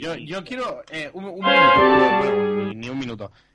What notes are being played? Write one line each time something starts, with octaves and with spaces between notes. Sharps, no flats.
C#4 B4 C5 F5 G#5 C6
C4 F#4 G4 D5 A5
G3 G#4